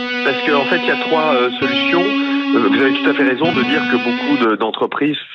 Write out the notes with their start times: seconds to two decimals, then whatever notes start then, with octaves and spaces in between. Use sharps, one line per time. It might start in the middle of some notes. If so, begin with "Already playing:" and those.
Already playing: B3
1.62 C#4
3.45 B3
3.54 A3
3.63 B3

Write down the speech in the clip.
parce qu'en fait, il y a trois euh, solutions. Euh, vous avez tout à fait raison de dire que beaucoup d'entreprises,